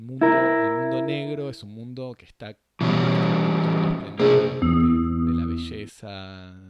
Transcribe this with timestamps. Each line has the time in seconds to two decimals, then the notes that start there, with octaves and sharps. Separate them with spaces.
0.21 E4 A#4
2.81 B2 E3 G3 C#4
4.20 C3 A#3 D4 G#4
4.62 E2